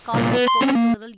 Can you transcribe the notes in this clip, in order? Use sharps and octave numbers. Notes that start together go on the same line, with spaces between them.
C2 A#2
B3
C6
C4 C#4
A#3